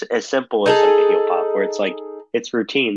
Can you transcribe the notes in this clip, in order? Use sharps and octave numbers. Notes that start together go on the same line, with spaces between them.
D#4 G#4 A4